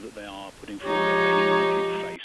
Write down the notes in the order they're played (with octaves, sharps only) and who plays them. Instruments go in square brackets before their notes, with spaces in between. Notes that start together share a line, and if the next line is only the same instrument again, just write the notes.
[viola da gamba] F3 G#3 D#4 [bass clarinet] G4 [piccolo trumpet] C#5